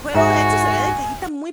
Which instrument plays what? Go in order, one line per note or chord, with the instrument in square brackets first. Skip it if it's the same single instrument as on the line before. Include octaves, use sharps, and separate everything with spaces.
[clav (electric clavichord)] G#2 [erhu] F#4 [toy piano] E5 A#5 [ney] G#5